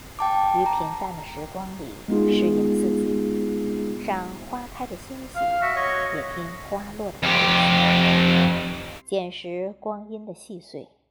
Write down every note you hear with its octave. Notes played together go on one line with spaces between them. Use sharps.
G5 A5 D6
A#5
G#3 B3 D#4 F4 G#4
F5
F#4 E5
C#5 D#5
F2 G4